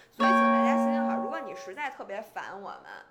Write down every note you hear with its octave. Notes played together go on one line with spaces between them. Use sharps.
A#3 C#5 G5